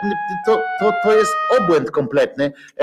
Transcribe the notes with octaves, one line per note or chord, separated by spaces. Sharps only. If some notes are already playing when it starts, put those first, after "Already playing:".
Already playing: G#5
F#5
F5
D#5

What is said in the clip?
To, to, to jest obłęd kompletny,